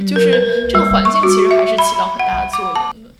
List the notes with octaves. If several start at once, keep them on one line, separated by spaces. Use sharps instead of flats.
A#4
B4
G3
C#6
F#4
E5
B5
F#5
D6
A5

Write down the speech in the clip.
就是这个环境其实还是起到很大的作用的。